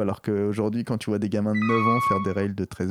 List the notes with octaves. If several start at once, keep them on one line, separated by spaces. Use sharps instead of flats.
B6
D#6
C#6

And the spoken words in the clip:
Alors qu'aujourd'hui, quand tu vois des gamins de 9 ans faire des rails de 13